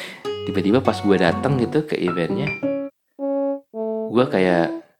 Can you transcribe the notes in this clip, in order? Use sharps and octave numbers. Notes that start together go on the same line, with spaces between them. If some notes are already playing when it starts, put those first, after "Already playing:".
G2 G#4
F#3 F#4 F#5
F#2 D3 G#3 B3 C#6
E6
G3
D7
C#4
C#4
A3
D3
E4